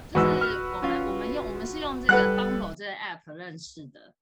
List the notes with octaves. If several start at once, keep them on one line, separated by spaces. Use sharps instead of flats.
E2 G#2 F#4 B4 E6
F6
C#4 F4
G3 A4 B4 F#5 F#6